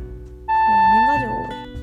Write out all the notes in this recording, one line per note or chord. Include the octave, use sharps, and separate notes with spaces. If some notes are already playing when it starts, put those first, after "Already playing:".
A5